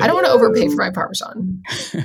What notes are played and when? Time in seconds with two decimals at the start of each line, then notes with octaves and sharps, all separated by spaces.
0.11 A4
0.16 C5
0.42 A4
0.62 D4